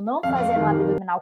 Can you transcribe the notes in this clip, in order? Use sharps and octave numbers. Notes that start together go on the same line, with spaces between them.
F2 F5
D#3 G3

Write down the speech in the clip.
não fazendo o abdominal